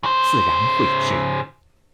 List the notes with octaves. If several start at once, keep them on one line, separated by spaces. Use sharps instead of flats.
C#3 C5